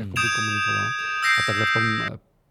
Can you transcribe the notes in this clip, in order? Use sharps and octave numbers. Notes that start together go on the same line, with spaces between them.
D#6 G6 G#6 D7 E7 F7
E6 G6 A#6 C7 D7